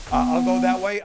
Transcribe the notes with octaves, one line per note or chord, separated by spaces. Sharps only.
B3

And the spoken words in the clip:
Uh, I'll go that way.